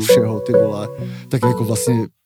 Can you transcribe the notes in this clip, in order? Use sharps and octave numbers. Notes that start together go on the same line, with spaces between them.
B2 F#3 B4 C#5
C#3 F3 B4 C#5
B2 F#3
A#2 F#3 A4 B4
B2 F#3 A#4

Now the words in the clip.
všeho, ty vole, tak jako vlastně